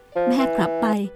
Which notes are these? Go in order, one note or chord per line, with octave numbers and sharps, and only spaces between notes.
F3
E3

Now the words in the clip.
แม่กลับไป